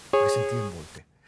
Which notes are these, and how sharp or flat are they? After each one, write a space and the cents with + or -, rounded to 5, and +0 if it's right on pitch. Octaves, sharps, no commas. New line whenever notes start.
G#4 -20 C#5 -25